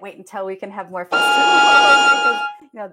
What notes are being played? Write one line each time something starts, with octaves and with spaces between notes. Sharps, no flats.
G#5 F6